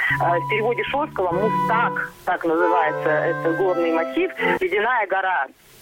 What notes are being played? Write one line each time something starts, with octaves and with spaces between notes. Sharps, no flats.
C#3 B5
D2
D3 F3 F#3 B4 B5
A4 B4
D3 C5
C4 E5
G2 F3 C4 A4 A#4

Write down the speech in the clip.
А, в переводе Шорского Мустак, так называется этот горный массив, ледяная гора.